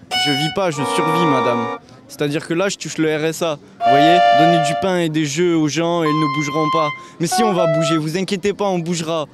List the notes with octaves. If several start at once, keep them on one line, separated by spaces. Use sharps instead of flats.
F#5
B3 C#4 A#4 A#5 D6
D5 F5
C6
F#4
E5